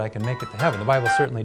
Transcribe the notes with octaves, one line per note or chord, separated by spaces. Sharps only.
F#4 B5
E6
B3 A#4 C5 F5
A#3
G4
A#3 C4 G5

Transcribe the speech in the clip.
I can make it to heaven. The Bible certainly